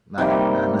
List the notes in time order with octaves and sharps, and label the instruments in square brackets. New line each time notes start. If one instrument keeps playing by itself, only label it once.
[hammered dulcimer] C3 D#3 G3 A#3 G5